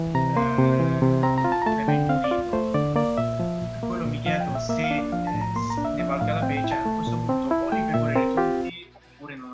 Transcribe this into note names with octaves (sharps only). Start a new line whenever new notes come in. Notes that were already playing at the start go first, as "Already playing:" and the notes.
Already playing: E3
C3 A#5
A#3 C6
C3
E3
C3
C4 A#5
A#5
F4
A5
A#5
A3 A5
D3 G5
C4 F5
D5
F4
A3 C5
D3 D5
A#3 D5
A#2 E5
F3
A#2
A#3
A#2
F3 F5
G5
A#2
E5
A#3 E5
F5
D4
D5
F3 F5
A5
A2
A#5
A#3 C6
A#5
D4
E5
F3 E5
A2 F5
C4 G5
G5
E4
A5
A3
A#2
C4
E4
A3 G5
A#2 E5
C4 A#4
F4 G4